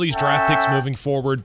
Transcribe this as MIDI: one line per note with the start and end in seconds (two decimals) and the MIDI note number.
0.12 0.78 61
0.12 0.78 69
0.12 0.78 76
0.12 0.78 78
0.12 0.78 79
0.12 0.78 81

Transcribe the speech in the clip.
these draft picks moving forward,